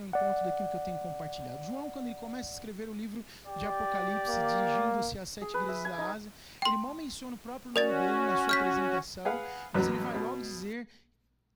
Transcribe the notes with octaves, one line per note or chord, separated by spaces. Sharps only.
D5 F#5
G4 D5 G5
A#3
G#4
B4
E5
G#5
D#4
G5 C6
C#4 F#4 A#4 D5 A6
F6 G6 B6
G#4 B4 F5 F#5
A1 F#2 F#3 B4 F#6
B2